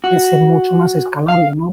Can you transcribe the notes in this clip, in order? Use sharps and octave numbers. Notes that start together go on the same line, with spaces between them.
F#4
F5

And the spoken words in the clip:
ser mucho más escalable, ¿no?